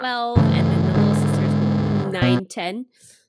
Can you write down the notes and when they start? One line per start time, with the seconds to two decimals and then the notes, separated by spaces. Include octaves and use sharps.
0.36 G2 C#3 E3 A3
0.94 G#2 D3 G#3
2.22 B2